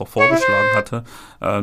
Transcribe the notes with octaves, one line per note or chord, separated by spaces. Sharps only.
C#5
E4
C5